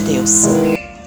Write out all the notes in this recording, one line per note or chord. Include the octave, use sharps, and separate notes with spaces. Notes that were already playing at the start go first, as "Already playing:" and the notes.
Already playing: G#2 E3 G#3
D#3 G#3 B3 E4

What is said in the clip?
Deus.